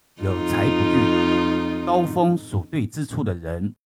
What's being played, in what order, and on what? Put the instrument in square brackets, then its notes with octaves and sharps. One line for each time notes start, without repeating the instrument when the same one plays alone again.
[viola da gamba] F2 D#4 F4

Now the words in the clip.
有财不聚，刀锋所对之处的人、